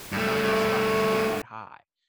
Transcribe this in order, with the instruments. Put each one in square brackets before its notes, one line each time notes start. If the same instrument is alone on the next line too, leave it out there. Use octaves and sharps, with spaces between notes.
[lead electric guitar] G2 A3